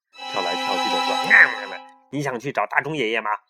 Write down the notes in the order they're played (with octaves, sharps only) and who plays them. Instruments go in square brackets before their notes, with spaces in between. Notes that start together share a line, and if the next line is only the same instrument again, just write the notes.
[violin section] C4 G5 G#5 B5 E6